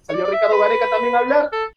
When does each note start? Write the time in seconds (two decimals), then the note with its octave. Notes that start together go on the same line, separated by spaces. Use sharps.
0.09 C#5
0.14 D5
0.24 D5
0.33 E5
0.53 B4
1.52 A4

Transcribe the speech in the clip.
Salió Ricardo Gareca también a hablar,